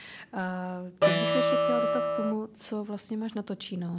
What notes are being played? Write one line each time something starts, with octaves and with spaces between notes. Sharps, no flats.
E3 D5